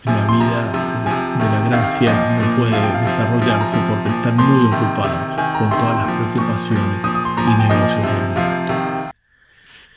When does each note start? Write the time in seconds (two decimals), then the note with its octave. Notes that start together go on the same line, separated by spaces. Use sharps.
0.07 C3 F3 G#5
0.29 C6
0.40 C3 F3 A#5
0.74 C3 F3
1.06 C3 F3 G#5
1.40 C3 D#3
1.73 C3 D#3 F5
1.84 F5
1.95 F5
2.07 A#2 F3 D#5
2.40 A#2 F3
2.72 C3 F3 F5
2.83 G5
2.95 F5
3.05 C3 F3
3.39 C3 F3
3.50 G#5
3.61 A#5
3.72 C3 F3
4.05 A#2 F3
4.38 A#2 F3 C6
4.72 C3 D#3
5.04 C3 D#3
5.38 C3 D#3 G#5
5.55 A#5
5.71 C3 D#3 C6
6.04 A#2 F3
6.38 A#2 F3 C#6
6.71 A#2 F3
7.04 A#2 F3 D#6
7.15 D#6
7.25 C6
7.37 A#2 F3 A#5
7.47 G#5
7.59 G5
7.69 A#2 F3 D#5
8.04 C3 F3
8.36 C3 F3 F5
8.69 C3 D#3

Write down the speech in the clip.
la vida de la gracia no puede desarrollarse porque están muy ocupados con todas las preocupaciones y negocios del mundo.